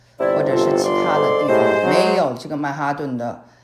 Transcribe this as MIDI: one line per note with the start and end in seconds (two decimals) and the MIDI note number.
0.20 1.33 31
0.20 0.90 48
0.20 0.40 64
0.20 0.50 74
0.51 0.84 45
0.51 0.84 60
0.51 0.82 65
0.51 0.84 69
0.85 1.08 65
0.85 1.44 74
0.85 1.44 84
1.15 1.46 44
1.15 1.42 69
1.48 1.74 45
1.48 2.20 56
1.48 1.78 67
1.48 2.15 72
1.83 2.19 54
1.83 2.20 75